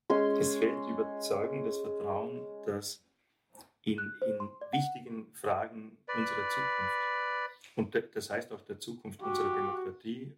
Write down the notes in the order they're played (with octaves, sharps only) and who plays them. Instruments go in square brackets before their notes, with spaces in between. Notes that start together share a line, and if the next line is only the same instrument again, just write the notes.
[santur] G#3 C#4 C6
[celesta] F#6
C5
C6
D5
F#5
[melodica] B4 D5
[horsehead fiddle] F#4 [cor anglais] G4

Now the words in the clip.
es fehlt die Überzeugung, das Vertrauen, dass in, in wichtigen Fragen unserer Zukunft, und das heißt auch der Zukunft unserer Demokratie,